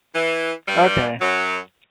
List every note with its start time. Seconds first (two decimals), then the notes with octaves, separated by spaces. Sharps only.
0.14 E3
0.67 G2 G3
1.20 F#2 F#3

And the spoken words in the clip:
Okay.